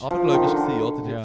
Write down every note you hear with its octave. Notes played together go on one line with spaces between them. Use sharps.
F3
D#3
D3